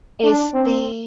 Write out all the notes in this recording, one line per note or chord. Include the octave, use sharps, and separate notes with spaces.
D4
C4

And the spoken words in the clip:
este,